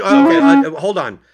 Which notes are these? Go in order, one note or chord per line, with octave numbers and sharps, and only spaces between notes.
C#4
E4
C#4